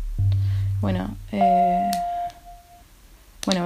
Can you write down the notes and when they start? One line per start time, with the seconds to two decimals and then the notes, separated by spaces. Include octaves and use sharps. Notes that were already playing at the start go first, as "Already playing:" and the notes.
0.19 G2
1.41 F5